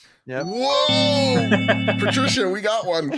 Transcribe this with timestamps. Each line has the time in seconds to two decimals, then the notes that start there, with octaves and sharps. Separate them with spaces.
0.41 F#5
0.70 C5 C6 C#6
0.89 A2 F#3 A3 C4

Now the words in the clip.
Yep. Whoa, Patricia, we got one.